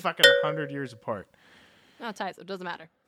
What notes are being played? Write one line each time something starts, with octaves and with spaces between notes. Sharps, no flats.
B4 C#5 F#6 A#6